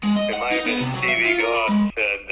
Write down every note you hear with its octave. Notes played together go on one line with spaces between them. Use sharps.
G#3
D#5
F#5
D#4
B3
C3
F#3
E5
F4
A#4
B5
G#3